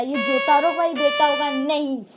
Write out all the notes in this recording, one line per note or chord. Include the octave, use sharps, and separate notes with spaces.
C#5
D5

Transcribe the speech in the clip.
ये जोतारो का ही बेटा होगा? नहीं।